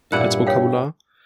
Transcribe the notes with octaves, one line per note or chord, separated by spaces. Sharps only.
G2 A#2 E4 F#5
C#5 F5 G5